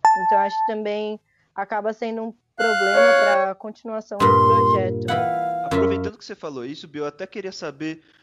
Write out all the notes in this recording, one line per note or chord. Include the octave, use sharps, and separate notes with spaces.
A5
F5 F#6
C#5
G2 A#2 C6
E3 E4 F5 F#5
F#2 F4 E5